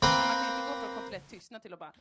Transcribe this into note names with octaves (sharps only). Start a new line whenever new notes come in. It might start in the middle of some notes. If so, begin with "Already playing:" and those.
A#3 C4 B4 G5